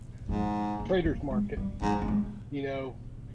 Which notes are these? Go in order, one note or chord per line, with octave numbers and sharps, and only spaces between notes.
G#2 F3
A#3
A#3
G#3
G3
G#2 F3
A#3
G#3